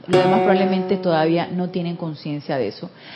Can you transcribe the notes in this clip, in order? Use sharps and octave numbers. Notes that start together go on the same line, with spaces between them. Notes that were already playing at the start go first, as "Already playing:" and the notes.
F#3